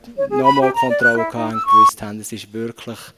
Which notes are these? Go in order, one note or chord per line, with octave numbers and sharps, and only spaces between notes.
C#5
G#4
B5
G4
A#5
D5
F#6
E4
D#4
E6
C#6